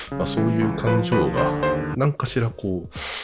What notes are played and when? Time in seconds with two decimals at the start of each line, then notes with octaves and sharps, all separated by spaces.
0.11 C#3
0.37 E3
0.61 C#2
0.87 F3 B4
1.12 D#2 B4
1.37 D3 C5
1.63 D#2 C5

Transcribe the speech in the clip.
まあそういう感情が、何かしらこう、